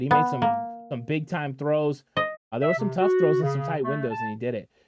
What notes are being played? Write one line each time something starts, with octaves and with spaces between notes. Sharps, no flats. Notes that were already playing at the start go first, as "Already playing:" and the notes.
B3
A#3
D#5
E5
C3
F#4
C#3
A3
A5